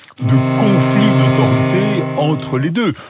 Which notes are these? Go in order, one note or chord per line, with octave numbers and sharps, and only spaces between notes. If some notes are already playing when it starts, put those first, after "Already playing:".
C3 D#3 C4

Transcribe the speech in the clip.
de conflit d'autorité entre les deux.